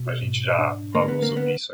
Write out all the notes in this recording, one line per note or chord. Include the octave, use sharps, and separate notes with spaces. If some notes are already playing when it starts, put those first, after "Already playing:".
Already playing: B2
G#2
D4
D3 A#3
B3
A#3
D3
B3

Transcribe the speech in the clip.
a gente já falou sobre isso